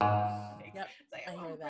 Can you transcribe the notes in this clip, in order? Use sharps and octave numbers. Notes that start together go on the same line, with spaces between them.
G#2